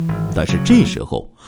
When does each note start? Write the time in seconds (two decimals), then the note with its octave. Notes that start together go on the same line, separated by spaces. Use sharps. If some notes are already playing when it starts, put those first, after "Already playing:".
Already playing: E3
0.08 G#1
0.29 F#2
0.49 C#3 F#3
0.69 G#1